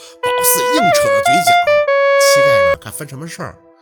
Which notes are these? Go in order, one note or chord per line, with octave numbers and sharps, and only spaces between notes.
B4
F5
D5
C#5
F5
F5
D5
C#5